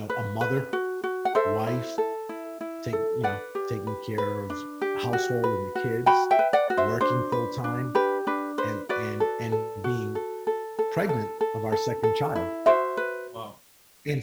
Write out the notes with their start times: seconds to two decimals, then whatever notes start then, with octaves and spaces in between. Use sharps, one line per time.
0.10 B4
0.41 B4
0.73 F#4
1.04 F#4
1.25 F#5
1.35 A4 C5 E5
1.67 E4
1.98 A4
2.29 E4
2.61 E4
2.93 A4
3.23 B4 D5 F#5
3.55 G4
3.87 B4
4.18 B4
4.50 D4
4.81 G4
5.13 F#4
5.44 B4
5.75 F#4
6.06 F#4 G5 B5
6.31 E5 G5
6.39 B4
6.53 D5 F#5
6.70 F#4
6.77 C5 E5
7.01 D4 C5
7.32 B4
7.64 D4
7.95 G4 B4
8.27 D4 B4
8.58 B4 C5
8.89 F#4 B4 D5
9.20 A4
9.52 A4
9.84 F#4
10.15 A4
10.47 A4
10.79 A4
11.09 A4
11.41 A4
11.72 A4
12.03 A4
12.35 E4
12.66 F#4 C5 E5
12.97 B4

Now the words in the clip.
a, a, mother, wife, take you know taking care of household and the kids, working full time, and and and being pregnant of our second child. Wow. And